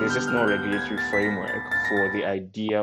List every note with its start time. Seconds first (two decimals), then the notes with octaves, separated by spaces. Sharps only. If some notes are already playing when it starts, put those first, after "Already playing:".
Already playing: D3 G3 B3 F6
0.10 G6
0.27 F6
0.37 F#6
0.47 G6
0.72 G#6
0.98 A6
1.13 B6
1.22 A#6
1.48 A6
1.71 A6
1.85 A#6
1.97 A6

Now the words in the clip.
there's just no regulatory framework for the idea